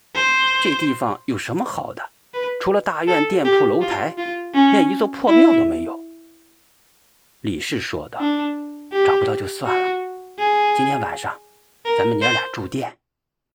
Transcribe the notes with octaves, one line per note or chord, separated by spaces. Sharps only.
C5
B4
A4
G4
F4
F4
C#4
E4
D4
G4
F#4
G#4
A#4
C5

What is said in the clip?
：“这地方有什么好的？除了大院、店铺、楼台，连一座破庙都没有。”李氏说道：“找不到就算了，今天晚上咱们娘俩住店。”